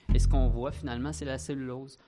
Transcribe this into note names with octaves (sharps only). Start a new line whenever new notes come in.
F1 F3
D#2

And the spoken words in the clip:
Et ce qu'on voit finalement, c'est la cellulose.